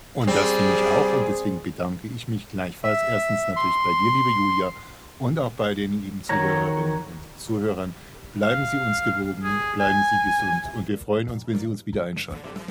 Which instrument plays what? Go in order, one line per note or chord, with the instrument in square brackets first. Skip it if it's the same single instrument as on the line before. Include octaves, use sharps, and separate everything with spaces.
[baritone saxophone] G3 [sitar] C4 [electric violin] G#4
[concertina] E5
C6
[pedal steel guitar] D#3 F#4 C#5 A#5
[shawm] F5
G#4
G#5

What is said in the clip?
Und das finde ich auch. Und deswegen bedanke ich mich gleichfalls erstens natürlich bei dir, liebe Julia, und auch bei den lieben Zuhörerinnen und Zuhörern. Bleiben Sie uns gewogen, bleiben Sie gesund. Und wir freuen uns, wenn Sie uns wieder einschalten.